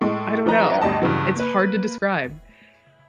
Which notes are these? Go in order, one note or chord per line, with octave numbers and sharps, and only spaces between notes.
A2 G#3 A3
F3 D#4 B4 A#5
G1 D2 G3 D#5 A5
G2 C#3 E3 F#3
A#3 B4